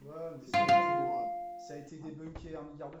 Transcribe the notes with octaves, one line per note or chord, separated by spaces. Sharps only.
F4
F4